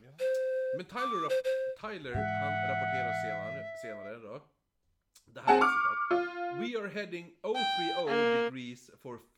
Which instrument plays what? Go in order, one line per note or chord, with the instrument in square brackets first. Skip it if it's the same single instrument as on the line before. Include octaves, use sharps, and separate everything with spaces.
[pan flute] C5
D6
C5
C5
[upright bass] G#2 E3 [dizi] E5 [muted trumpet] F#5
[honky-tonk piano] C4 G#4 F#5 G#5 A5
C#6 D6 F6
F4
[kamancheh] G5
A#3